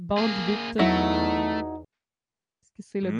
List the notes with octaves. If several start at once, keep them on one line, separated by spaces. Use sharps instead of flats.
A#3 G#4
E2 F#3 A3 D#4 E4